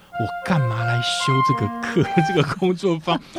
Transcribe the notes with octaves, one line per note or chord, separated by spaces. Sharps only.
F5
C5
F5
C6
A#3
G5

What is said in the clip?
我干嘛来修这个课？这个工作坊